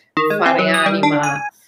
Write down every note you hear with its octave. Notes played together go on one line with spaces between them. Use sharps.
D#3
G#3
C4
F#3
D#6
G3
D4
G#5